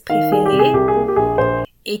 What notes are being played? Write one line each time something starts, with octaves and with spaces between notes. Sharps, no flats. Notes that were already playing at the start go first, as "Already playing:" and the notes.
D#3 F5
G3 G#4
G4
C3
G#4
C2 G4
G#4
A#3
G4
A#1 G#4
A#1 C5